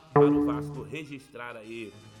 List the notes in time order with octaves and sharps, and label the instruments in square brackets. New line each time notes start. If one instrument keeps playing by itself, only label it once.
[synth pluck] D3